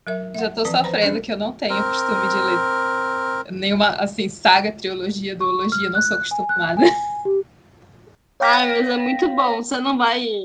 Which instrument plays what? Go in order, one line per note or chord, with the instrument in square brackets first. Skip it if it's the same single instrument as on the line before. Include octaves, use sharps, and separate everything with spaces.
[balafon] F#3 A#4 E5
E5 F#5
E3 F3 C4 B4 A5
B4 C5 A#5 B5
C#4 D4 G#4
[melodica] C4 A#4
[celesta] C#6
F6
F#6
G#5
F#6
G#5
G4
[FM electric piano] C#5 F5 G5 A#6 B6